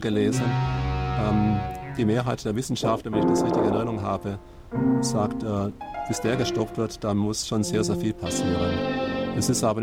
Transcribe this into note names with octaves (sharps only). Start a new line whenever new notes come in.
C4
C3 F#3 G4 A#4
C2
C#3
D#3 F3 G#3 C4 E4
C3 A#3
G#5
F5
B4
B1
F4
F3
G1 C4
F#1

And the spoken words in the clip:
gelesen. Ähm, die Mehrheit der Wissenschaftler, wenn ich das richtig in Erinnerung habe, sagt, äh, bis der gestoppt wird, da muss schon sehr, sehr viel passieren. Es ist aber